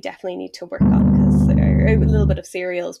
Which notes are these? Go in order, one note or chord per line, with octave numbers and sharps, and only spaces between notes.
D2 G3 A#3 B3